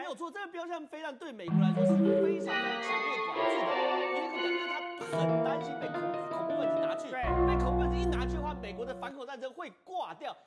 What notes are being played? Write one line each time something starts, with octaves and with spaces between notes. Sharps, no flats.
E3 G#3
G3 C#5
E4
G4 A4 C#5
A#3 G4 D#6 F#6 A#6 B6
A4 C#6 D#6 C7
E4 F4 G4 A#4 C#5
C4 F#4 D5 A5 A#5
C#7
F4 F#6 C#7
A#4
E3
A#3
B5
F#5
D#4
F4
D#5
E4
D4
E5
D#5
B1 F#3 F4